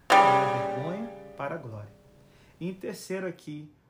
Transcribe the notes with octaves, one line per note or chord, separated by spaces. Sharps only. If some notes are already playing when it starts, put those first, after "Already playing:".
C#3 G3